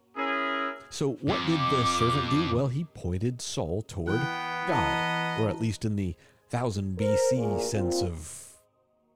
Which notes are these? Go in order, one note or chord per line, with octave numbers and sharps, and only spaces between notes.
C#4 E4 G#4 A#4
F2 D6
E3 B3 G5 F#6
D#5 A5 A#5
A#4 C5
D2 A#2 G#4 A#4
A#2 C4 F4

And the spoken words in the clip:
So, what did the servant do? Well, he pointed Saul toward God, or at least in the 1000 BC sense of